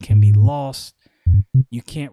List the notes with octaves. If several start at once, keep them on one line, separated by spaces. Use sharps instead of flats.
G#2
F2
G2
C3